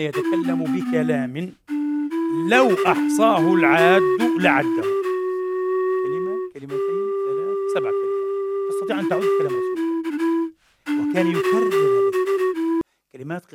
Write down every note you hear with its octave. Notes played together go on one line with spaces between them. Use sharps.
F#4
E4
C4
C4
C4
B3
D4
E4
F#4
G4
F#4
G4
F#4
D4
E4
F#4
E4
D4
E4
G4
F#4
G4
D4
E4
F#4
G4
F#4
E4
E4
D4
E4
D4
E4
G4
F#4
G4
F#4
G4
F#4
E4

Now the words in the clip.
يتكلم بكلام لو أحصاه العاد لعده. كلمة كلمتين ثلاث سبع كلمات. تستطيع أن تعد كلام رسول الله. وكان يكرر هذا الكلام. كلمات